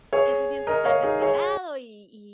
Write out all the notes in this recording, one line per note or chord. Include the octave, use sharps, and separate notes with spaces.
G#4 C#5
A#4 D#5
C#5 F5
D#4 G#4
G#4 C#5